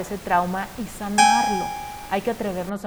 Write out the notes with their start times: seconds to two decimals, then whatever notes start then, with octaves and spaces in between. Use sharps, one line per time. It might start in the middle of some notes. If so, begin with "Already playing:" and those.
1.18 G5 G#5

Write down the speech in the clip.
ese trauma y sanarlo hay que atrevernos